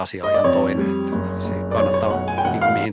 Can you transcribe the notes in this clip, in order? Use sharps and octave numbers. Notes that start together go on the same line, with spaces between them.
D#5
D5
F2 C#5
G3
F#1
F#1
D5
B1 C#5
C#5
B1 F#5
G#5
G5
E1 F#5
F5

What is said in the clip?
asia on ihan toinen, että kannattaa niin kuin mihin